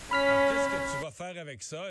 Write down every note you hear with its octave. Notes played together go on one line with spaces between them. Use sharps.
C#4 B5 F6 B6